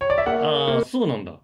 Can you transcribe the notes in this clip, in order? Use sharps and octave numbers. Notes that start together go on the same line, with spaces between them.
C#5
D5
E5
A#3 F#5
A#3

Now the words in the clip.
ああ、そうなんだ。